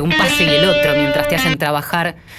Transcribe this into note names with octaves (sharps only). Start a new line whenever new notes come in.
D#4
C4
D4
D4
C4